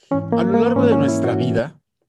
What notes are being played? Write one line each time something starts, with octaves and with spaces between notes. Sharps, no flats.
G#2 E3 C#4
A#3
A#3
G#2 E3 C#4
C#4
E4
F#4
E3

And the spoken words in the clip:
A lo largo de nuestra vida